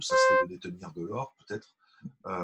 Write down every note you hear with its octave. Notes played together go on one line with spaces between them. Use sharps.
C5